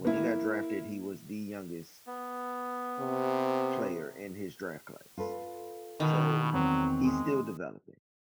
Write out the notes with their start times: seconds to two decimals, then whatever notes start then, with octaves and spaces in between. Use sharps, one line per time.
0.05 A#3 E4
2.07 B3
2.99 C3
5.18 F4 A4 B4
6.00 B2 D#3
6.53 E2 F#3 C4
7.04 G#3